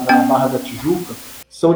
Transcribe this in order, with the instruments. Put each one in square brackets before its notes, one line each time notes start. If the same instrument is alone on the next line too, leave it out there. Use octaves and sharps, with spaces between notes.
[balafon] B3 C#4 G5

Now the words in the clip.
na, Barra da Tijuca são